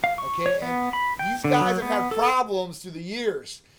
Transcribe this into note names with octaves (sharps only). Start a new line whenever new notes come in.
F5
C#6
C#5
B3
B5
G5
D3
F#3
B3
A4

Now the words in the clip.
Okay, and these guys have had problems through the years.